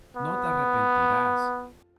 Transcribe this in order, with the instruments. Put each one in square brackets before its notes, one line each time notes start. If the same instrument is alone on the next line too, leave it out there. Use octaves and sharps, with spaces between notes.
[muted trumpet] B3